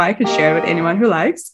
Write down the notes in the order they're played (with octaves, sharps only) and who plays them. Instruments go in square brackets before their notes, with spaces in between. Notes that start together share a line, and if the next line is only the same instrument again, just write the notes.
[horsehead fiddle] A#3 D#5 [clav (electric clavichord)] G4